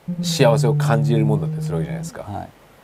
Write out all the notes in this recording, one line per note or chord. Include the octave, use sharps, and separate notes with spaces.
F3
F3
E3
D3
D#3
E3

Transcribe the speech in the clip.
幸せを感じれるもんだったりするわけじゃないですか、はい。